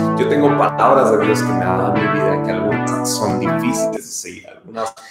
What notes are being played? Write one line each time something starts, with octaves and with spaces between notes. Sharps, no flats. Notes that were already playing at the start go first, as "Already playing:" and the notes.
Already playing: A2 E3 A3
D3 A3 D4
B2 B3 D4
D3 A3 E4
B2 B3 D4
E3 A3 E4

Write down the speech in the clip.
Yo tengo palabras de Dios que me ha dado en mi vida, que algunas son difíciles de seguir, algunas